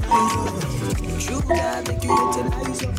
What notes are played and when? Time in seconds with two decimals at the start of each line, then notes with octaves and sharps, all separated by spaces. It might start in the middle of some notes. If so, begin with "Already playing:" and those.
0.11 A#5 C#6
1.49 F4 E5
2.08 F4 G4 A5 C6 C#6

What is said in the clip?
to nice oh. True that make you utilize oh.